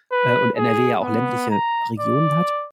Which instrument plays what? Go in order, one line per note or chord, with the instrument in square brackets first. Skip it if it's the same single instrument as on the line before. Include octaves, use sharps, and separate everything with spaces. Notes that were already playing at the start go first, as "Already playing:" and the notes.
[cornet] B4
G#4
B3
A#5
D5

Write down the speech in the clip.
äh, und NRW ja auch ländliche Regionen hat.